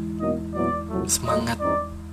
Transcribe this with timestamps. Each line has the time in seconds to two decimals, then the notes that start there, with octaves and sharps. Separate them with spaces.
0.20 B2 F#3 A#3 D#4 D#5
0.55 A#2 F#3 B3 E4 D5
0.90 C2 A#2 F#3 A3
1.26 A#2 F#3 A3 D#5
1.60 G2 E3 G3 C4 D#4 D5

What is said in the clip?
semangat